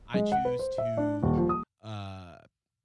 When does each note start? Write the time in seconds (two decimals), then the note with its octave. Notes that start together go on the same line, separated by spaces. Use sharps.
0.14 G#3
0.32 F#5
0.45 B4
0.59 C5
0.78 E5
0.97 D4
1.23 D#1
1.37 F3
1.49 D#6